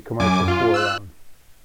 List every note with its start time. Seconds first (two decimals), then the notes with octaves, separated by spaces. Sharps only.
0.20 F#2 G#5 D6
0.48 F4
0.74 E6 F#6